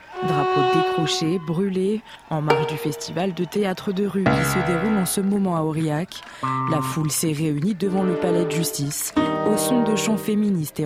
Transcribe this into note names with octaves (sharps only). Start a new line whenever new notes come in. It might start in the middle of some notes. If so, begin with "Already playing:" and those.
F#4
A#4
C#2
C3
G3 D4 D#4 F4 A4
G2 D#3 D#4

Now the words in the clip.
Drapeau décroché, brûlé, en marge du festival de théâtre de rue qui se déroule en ce moment à Aurillac. La foule s'est réunie devant le palais de justice au son de chants féministes et